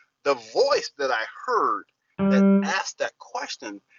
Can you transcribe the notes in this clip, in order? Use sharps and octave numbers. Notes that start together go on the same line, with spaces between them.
G3